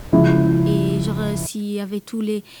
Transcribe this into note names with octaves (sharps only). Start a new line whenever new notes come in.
C#3 F3 G#3 E4